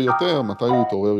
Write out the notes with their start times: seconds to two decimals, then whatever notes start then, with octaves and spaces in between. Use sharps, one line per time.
0.07 G5 A#5 D6 D#6 F6 G6
0.69 D#5 F5 F#5 B5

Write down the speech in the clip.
יותר, מתי הוא יתעורר